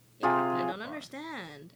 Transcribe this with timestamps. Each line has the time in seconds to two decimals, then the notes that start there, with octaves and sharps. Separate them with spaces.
0.23 C3 F4 G#4